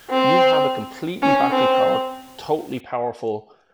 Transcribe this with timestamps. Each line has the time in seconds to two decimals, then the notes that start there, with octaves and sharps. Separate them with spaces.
0.10 C4
1.22 C#4
1.51 C4